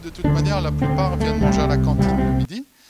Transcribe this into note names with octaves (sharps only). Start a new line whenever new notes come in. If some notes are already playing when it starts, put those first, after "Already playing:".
D2 D3 D4
D2 D3 C4
A3
C2 C3 G3
C2 C3 G3
C4